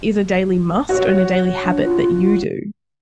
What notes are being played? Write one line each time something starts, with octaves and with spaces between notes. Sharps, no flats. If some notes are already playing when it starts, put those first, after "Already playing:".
F#4 C#5
D4
F4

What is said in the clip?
is a daily must or a daily habit that you do?